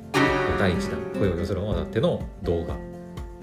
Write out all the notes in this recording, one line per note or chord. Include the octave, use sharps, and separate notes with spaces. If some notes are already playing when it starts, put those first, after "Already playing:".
C#3 F#3 D#4 F#4 G4 G#5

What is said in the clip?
その第1弾「声を夜空を渡って」の動画